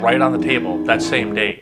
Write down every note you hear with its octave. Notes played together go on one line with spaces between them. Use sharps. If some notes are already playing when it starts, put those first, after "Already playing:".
Already playing: F#3
D#3
E2
D#3
A1
G#2